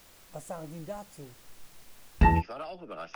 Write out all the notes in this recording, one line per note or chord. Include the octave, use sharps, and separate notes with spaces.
E2 A5 A#6 E7